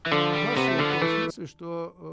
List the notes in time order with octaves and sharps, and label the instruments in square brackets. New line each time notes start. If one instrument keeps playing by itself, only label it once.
[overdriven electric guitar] E3
[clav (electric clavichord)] D3 [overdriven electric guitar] F3
[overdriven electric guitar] G3
[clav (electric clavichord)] C3 [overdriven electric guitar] B3
[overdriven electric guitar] A3
[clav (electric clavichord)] D3 [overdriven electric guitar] F3
[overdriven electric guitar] B3
[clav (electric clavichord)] E3 [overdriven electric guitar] A3